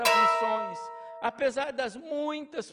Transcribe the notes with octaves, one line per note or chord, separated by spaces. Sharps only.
A#4 E5 B5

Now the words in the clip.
aflições, apesar das muitas